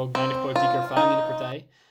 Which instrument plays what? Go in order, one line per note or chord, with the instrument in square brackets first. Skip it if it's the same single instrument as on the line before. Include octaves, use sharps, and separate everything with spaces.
[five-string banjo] C4
F4
D#4